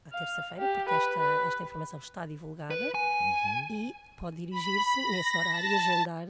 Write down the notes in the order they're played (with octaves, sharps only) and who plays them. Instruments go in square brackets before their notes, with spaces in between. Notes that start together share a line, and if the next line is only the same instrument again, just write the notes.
[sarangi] F5
G4
B4
B4
[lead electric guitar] B4
G#5
[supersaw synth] B5
A#6
A5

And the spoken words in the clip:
à terça-feira, porque esta, esta informação está divulgada, e pode dirigir-se nesse horário e agendar